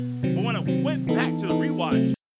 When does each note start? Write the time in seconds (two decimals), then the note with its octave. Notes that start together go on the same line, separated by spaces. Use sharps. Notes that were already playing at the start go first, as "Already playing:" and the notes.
Already playing: B2 B3
0.23 C3 D#3 F#3 C4
0.66 C3 D#3 F#3 C4
1.07 E3 B3 D#4 A4
1.49 E3 B3 D#4 A4
1.91 C3 F#3 A3 C4